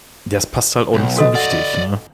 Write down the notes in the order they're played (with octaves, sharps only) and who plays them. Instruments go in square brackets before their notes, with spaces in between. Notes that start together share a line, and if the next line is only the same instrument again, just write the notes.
[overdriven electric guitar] B1
[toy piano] F#4 A4 D#5
[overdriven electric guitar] D5 D#5 [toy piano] F#5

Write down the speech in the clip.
das passt halt auch nicht so richtig, ne?